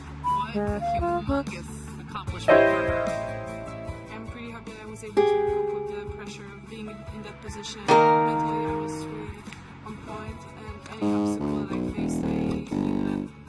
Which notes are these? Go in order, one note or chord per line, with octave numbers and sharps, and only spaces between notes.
B5
G#3
F5
F4
C#4
E4 G4 C5 C#5 D#5 E5
G4 G#4
D#3 A#3 A#4
G#2
D2
B1
E1
D#1
G1